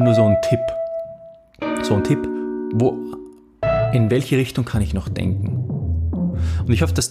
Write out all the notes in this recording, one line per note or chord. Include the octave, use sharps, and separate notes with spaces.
E5
A#3 D4 D#4 F#4 D5
A#1 A#2 D3 A4 E5 F#5
D2
F#2
G2
B2
C#3
E2
F3
E2
F2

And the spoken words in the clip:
nur so einen Tipp. So einen Tipp, wo, in welche Richtung kann ich noch denken? Und ich hoffe, dass